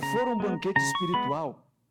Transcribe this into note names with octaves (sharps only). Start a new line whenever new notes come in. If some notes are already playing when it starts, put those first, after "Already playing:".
C#3 A#5
G#3 B3
C#3 A#5
C#6
G#3 B3 B5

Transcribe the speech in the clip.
for um banquete espiritual,